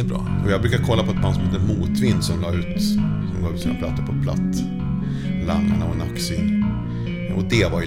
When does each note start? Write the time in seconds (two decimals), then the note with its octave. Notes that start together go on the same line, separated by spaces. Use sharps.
0.03 F#3
0.26 F#1
0.48 F2
0.71 C#3
0.93 F#3
1.16 F#1
1.39 F2
1.61 C#3
1.84 G#3
2.07 G#1
2.29 F#2
2.52 F3
2.75 G#3
2.97 G#1
3.21 F#2
3.42 F3
3.65 B3
3.88 C#2
4.11 C#3
4.33 F#3
4.56 B3
4.79 C#2
5.02 C#3
5.25 F#3
5.48 G#3
5.70 A#1
5.92 A#2
6.16 F3
6.38 G#3
6.61 A#1
6.83 A#2
7.06 F3
7.29 F#3
7.51 F1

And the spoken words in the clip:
är bra. Och jag brukar kolla på ett band som heter Motvind som la ut Som gav ut sina plattor på platt Langarna och Nacksing Och det var ju